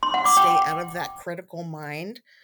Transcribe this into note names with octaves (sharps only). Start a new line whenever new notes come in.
C6
F#5
D6
G5